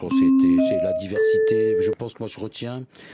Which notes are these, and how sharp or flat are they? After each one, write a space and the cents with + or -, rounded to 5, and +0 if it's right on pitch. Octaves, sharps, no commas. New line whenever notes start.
C4 +30
D#5 +20
A4 -5